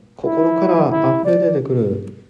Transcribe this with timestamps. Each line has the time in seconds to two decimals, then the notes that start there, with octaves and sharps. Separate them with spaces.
0.26 E4
0.91 E4
1.25 D5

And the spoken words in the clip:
心からあふれ出てくる